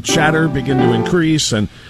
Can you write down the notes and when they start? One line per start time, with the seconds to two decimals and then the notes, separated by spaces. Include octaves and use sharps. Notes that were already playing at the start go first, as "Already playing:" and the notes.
0.09 C3 E3 G3 G4
0.70 F#4
0.79 A2 F3 A3 G4